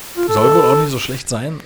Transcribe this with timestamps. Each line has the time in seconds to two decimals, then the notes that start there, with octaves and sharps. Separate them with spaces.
0.17 F4
0.29 A4
0.41 A4